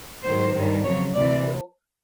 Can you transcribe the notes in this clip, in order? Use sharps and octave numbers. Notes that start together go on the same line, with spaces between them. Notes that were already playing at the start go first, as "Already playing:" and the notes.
G#2 D#3 F#3 C5
G2 D#3 G3
F2 C#3 F#3 C#5
D2 C3 E3 D5